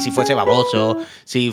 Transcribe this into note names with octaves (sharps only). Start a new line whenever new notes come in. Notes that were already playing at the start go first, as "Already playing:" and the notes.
Already playing: C#4 G5
G#4
B4
E4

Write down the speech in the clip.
si fuese baboso, si